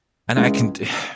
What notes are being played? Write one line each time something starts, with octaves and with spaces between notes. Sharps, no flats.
C#2 C#3 G#3 C#4 E4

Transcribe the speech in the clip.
and I can.